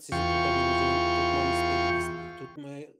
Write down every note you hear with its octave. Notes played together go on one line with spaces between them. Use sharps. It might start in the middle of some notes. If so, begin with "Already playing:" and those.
E2 F4 G5 C#6